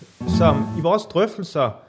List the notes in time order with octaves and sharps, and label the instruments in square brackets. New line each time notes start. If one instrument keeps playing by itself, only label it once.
[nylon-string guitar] B2
F2
A2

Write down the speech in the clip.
som i vores drøftelser